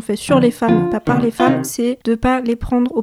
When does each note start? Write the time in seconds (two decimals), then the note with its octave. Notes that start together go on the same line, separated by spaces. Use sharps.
0.29 F2 D3
0.68 F2 D3 F4
1.07 D2 C3 D#3
1.40 F4
1.47 C3 D#3 D#4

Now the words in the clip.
faits sur les femmes et pas par les femmes, c'est de pas les prendre au